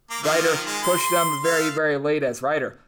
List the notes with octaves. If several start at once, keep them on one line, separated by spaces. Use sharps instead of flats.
A#3 D6
D#3 F3 F4
G#3
C6
A3 F5